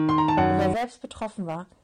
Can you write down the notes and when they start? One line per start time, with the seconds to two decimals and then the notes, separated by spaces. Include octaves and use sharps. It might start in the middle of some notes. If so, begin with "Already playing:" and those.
Already playing: D#3
0.09 C6
0.18 A#5
0.28 A5
0.37 F#2 F#5